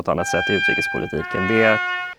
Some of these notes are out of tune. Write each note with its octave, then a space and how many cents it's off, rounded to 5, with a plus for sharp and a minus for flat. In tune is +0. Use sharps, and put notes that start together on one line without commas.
G5 +25
F#4 -45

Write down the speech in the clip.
ett annat sätt i utrikespolitiken. Det